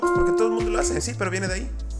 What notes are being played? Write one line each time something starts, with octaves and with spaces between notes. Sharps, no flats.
F4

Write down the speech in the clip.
Pues porque todo el mundo lo hace, sí, pero viene de ahí.